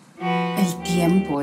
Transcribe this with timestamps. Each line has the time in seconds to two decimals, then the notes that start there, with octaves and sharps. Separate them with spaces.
0.19 F3 F#4 B4
0.77 D#2 G4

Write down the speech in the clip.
el tiempo,